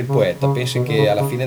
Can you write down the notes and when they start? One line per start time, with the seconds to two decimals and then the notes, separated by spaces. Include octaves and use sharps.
0.08 C#3
0.41 C#3
0.75 B2
0.87 D3
0.97 C#3
1.19 C#3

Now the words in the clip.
il poeta, pensi che alla fine